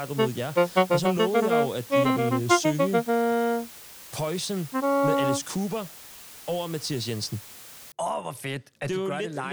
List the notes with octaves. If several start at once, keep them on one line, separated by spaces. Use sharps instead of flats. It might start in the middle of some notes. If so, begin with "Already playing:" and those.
A3
F3
F#3
F3
F#3
A3
A#3
A3
A#3
C#4
C4
A#3
C4
F4
D#4
C#4
A#3
A#3
C4
C#4